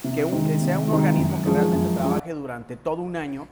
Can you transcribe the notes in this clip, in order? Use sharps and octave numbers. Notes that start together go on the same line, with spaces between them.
C3
D#3 G#3 C4 D#4
C3
D#3 G#3 C4 D#4
F#2
F3 G#3 C#4 G#4
F#2
F3 G#3 C#4 G#4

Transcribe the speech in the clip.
que, un- que sea un organismo que realmente trabaje durante todo un año.